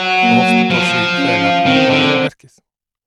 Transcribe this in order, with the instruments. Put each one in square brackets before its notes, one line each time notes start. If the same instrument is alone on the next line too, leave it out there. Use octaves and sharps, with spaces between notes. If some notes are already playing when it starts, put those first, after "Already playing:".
Already playing: [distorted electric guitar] F#3
[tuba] A#3
[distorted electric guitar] F3
[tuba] C#4
[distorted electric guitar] D#3 [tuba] C4
[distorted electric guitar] D3